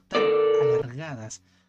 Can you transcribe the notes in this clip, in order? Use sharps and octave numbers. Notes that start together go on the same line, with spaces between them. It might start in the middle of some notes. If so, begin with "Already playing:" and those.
A4 A#4 D5